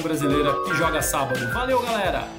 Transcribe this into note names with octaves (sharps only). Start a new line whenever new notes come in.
D4 F#4 A#4 D5 D#6
D6
C#6 D#6
F6 G6
G#6
G6 A6
G#6
G6
F#6
F6 G6